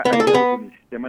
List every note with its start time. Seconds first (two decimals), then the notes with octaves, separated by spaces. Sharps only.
0.05 B3
0.13 A#3
0.20 A4
0.27 G#4
0.34 B3